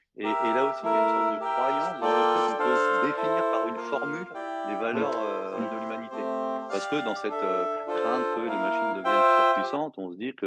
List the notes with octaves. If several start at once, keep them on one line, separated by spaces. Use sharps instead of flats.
G4 A#4 E5
A3 E4 A#4 E5
G4 A#4 E5 G5
A#3 F4 A4 D5 G5
D4 A4 C5 F5
E4 A4 C5
A#3 F4 A#4 F5
E4 G4 D5 G5
E4 A4 C5
E4 G4 C5
A3 C4 G4 C5
G4 D5 F5
D4 A4 E5
D4 F4 A4 C5
A#3 E4 A#4 F5
F4 C5 E5 G5
G4